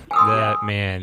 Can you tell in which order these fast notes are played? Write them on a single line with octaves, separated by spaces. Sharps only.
G#5 E6 D#6 C6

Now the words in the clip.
that yeah. man.